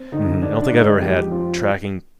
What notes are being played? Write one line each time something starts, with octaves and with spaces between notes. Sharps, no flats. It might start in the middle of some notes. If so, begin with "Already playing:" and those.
Already playing: C4
D3 D#4
D3 D4
D4
G#3 D#4
F2 G4
C4 F4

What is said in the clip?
Mhm. I don't think I've ever had tracking